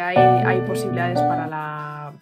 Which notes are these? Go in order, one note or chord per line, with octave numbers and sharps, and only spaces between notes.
B2 D5 F#5
A3
A3
B2
D4 D5 F#5